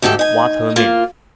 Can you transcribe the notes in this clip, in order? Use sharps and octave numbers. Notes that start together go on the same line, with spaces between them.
D2 G#2 D4 G4 A4
D#4 G#5
A#3 F4